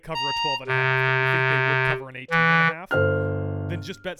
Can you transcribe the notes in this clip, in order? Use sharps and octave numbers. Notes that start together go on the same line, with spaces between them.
A#5
C3
E3
G1 C5 F6